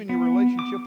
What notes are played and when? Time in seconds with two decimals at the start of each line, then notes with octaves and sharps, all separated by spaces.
0.09 B3
0.59 D6